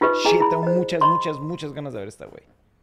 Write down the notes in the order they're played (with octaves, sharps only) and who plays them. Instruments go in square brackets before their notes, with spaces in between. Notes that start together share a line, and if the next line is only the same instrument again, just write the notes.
[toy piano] D#4 F4 G4 B4 D#5
E4 G#4 D#5 G#5
E4 B5
C5 D#5
D#5 B5 C6